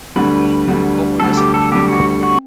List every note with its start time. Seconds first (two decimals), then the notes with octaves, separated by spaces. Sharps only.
0.16 D2 D3 G3 B4
0.68 D2 D3 G3
1.20 D2 D3 G3 A4
1.37 G4
1.54 A4
1.72 D2 D3 G3 G4
1.88 F#4
2.23 F#4